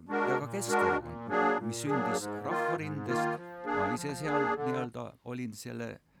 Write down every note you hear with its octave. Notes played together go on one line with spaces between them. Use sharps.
G#3 D4 F#4 A#4
A#2
G#3 D4 F#4 A#4
A#2
F#3 A#3 D4 G#4
A#2
F#3 A#3 D4 G#4
G#2
D#3 A#3 F4
G#2
D#3 A#3 F4
F3
A#3 D4 G#4
F3
A#3 D4 G#4
D3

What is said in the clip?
ja ka Keskerakond, mis sündis Rahvarindest, ma ise seal nii-öelda olin selle